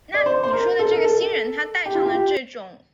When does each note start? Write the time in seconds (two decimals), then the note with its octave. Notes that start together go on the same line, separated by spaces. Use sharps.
0.14 D5
0.26 C5
0.43 C5
0.53 A#4
0.79 A4
0.91 A#4
1.04 A4
1.86 G4
1.95 F4
2.05 G4